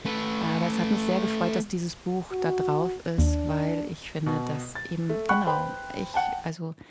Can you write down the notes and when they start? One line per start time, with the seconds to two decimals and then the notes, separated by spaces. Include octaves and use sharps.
0.05 A3 B4
2.32 F#4
3.18 D#2 D4
4.26 B2
4.75 A6
5.09 A3
5.29 F#5 G5 B5 C#6 F#6
5.47 B4 C5 G5 B5
6.14 F#5 G5 A5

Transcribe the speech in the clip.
Aber es hat mich sehr gefreut, dass dieses Buch da drauf ist, weil ich finde, dass eben, genau, ich, also